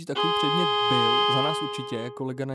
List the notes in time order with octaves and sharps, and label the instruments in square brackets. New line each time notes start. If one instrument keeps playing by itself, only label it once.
[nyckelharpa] G#4 C6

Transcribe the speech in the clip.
že takový předmět byl, za nás určitě, kolega na